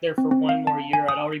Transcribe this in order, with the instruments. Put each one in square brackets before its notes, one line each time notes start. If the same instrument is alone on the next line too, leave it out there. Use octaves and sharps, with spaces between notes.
[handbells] C4
C4
F5
A5
G#5
D#6